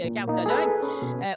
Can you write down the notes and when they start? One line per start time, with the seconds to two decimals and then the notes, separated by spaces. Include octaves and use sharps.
0.04 A#2
0.28 A#3 D#4
0.46 G#4 A4 B4
0.82 C#4
1.02 B2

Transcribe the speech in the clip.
est cardiologue, euh,